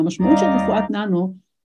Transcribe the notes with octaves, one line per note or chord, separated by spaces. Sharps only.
D#2 G3 D5 D#5 F5 A#5